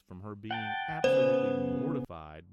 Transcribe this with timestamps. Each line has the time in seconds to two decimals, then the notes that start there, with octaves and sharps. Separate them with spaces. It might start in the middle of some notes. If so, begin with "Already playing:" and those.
0.51 F#5 G5 A5
1.04 C#3 B3 C5